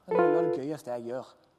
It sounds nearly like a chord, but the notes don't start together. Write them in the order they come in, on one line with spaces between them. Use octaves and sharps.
A4 B4 F4